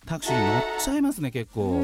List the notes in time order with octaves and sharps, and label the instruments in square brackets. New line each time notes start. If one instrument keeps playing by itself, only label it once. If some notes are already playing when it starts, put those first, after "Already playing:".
[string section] D#4 F#4 A4 E5 F#5 A#5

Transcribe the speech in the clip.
タクシー乗っちゃいますね結構。